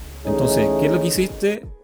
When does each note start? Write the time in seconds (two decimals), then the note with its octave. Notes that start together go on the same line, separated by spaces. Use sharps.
0.25 E2 A3 C#4 D#4 G#4